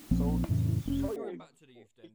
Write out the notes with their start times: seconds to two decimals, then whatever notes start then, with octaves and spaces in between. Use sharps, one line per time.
0.11 A#1 F3 B3 C4
0.49 F2 A2 C#3 E3
0.85 F1 C4 C#4